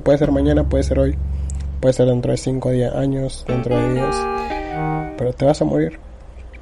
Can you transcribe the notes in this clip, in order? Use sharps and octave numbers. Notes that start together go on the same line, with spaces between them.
C#2 F#2
A3 C#4 G4
D4 G#4
A#3 G4 G#5
D#4 G4
D#3 F#5